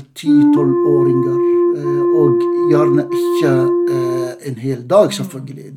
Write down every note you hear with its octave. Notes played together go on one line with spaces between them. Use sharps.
D4
F4
F4
F4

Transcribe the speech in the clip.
ti-tolvåringer, og gjerne ikke en hel dag, selvfølgelig.